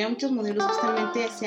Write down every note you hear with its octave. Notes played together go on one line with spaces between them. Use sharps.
G4
A4
D5
F#5
F4